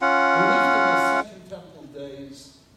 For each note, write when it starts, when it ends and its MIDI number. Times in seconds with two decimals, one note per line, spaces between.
0.01 1.20 61
0.01 1.20 65
0.01 1.20 78